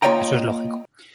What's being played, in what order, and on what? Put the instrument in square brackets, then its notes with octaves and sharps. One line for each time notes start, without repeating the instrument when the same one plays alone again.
[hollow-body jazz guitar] A#3 F4 C#5 D#5 G5 A#5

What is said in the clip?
Eso es lógico.